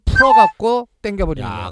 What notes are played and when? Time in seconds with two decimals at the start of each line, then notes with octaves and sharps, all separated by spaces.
0.16 G6
0.23 C6
0.29 A5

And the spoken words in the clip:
풀어 갖고 땡겨 버리는 야, 거예요.